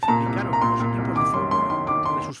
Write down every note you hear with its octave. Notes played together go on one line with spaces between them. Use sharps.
A5
A#2 A#5
C2
C2
A#5
A#2 C6
A#2
C2
D#3 D6
F#2 C6
F#2 C6
D#3 C6
D#3 D6
C6